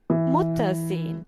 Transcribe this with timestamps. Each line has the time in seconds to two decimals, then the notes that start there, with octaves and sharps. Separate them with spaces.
0.10 E3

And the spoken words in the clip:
Mutter sehen.